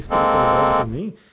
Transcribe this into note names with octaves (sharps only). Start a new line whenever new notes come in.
G#3 A#3 C4 A4